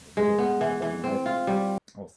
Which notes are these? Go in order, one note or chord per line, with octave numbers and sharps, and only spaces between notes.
G#3
B3
E3
E3
C4
F4
G3